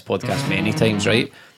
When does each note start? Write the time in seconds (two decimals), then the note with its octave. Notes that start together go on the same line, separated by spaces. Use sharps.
0.23 B2
0.35 C#3
0.46 D#3
0.57 E2 E3
0.69 D#3
0.81 E2 E3
0.88 F#3
0.93 G#2 G#3
1.05 G#3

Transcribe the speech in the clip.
podcast many times, right?